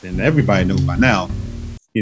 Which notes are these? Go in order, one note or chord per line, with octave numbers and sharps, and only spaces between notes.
C3 B3
F#2 C3
F2 C#3
G3 E4
D#1 G2